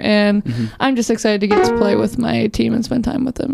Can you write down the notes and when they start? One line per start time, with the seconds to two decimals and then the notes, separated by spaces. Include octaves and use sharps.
1.51 G#4
1.57 F#4
1.63 A#3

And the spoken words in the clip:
And mm-hmm. I'm just excited to get to play with my team and spend time with them